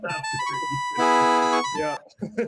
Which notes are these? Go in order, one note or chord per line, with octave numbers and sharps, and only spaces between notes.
A5
A5
B5
C#6
B5
B3 E4 G#4
B5
C#6
B5
A5